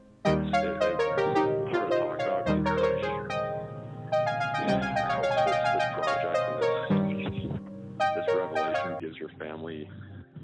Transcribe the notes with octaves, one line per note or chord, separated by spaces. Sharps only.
D#2 D#3 G3 D#5 G5
C#5 F5
C5 D#5
A#4 C#5
G4 A#4
D#4 G4
F4
C5 D#5
C#5 F5
D#2 D#3 G3 C5 D#5
A#4 C#5
C5
A#4 C#5
G#4 C5
D#5 G5
D#5 G5
F5 G#5
F5 G#5
D#5 G5
C#2 C3 G3 D#5 G5
F5 G#5
D#5 G5
C#5 F5
C#5 F5
G#5
D#5 G5
F5
D#5 G5
F5 G#5
D#5 G5
D#5
C#5 F5
C5 D#5
A#4 C#5
G2 D#3 G3
D#5 G5
A#4 C#5
D#5 G5
C#5 F5